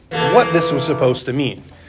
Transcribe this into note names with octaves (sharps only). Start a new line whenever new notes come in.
E3 A#3 A4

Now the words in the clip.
what this was supposed to mean.